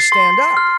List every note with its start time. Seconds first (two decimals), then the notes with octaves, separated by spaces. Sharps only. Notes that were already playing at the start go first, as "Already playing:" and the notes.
Already playing: A6 C7
0.12 C6
0.57 F6